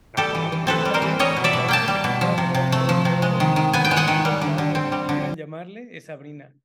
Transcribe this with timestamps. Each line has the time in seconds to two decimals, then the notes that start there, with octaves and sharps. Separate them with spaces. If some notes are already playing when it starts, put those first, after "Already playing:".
0.17 G3 G4 A4
0.35 E3
0.52 E3
0.67 C4 A4 B4
0.85 G3
0.94 A#4 C5
1.02 E3
1.19 G3 C#5 D#5
1.36 B2
1.44 D5 E5
1.53 B2
1.68 A#3 G5 A5
1.88 G3
2.04 B2
2.21 F3
2.38 C3
2.54 C3
2.72 A3
2.89 F3
3.05 C3
3.22 G#3
3.40 D#3
3.56 D#3
3.73 B3 G#5
3.85 G5
3.91 G#3
3.96 F#5 G#5
4.08 D#3
4.25 G3
4.42 D3
4.58 D3
4.75 C4
4.92 G3
5.09 D3